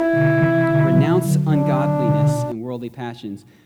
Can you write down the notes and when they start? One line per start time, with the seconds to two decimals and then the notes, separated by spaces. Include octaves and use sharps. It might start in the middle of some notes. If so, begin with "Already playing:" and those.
Already playing: E4
0.13 B2 D3
0.41 C3 E3
0.69 B2 D3
0.85 F#3
0.96 C3 E3
1.25 D3 F#3
1.52 D4
2.08 B2 D3
2.26 B2